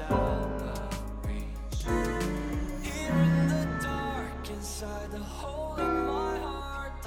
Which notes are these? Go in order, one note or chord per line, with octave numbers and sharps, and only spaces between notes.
G#1 G3 A3 B5
A#2 D3 D#4 F4 A4 B4
D#3 F#3 D4
D#3 E3 G3 B3 C#4
D2 B2 A4
B3 E4 F4 G4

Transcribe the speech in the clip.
out of reach. Here in the dark, inside the hole in my heart,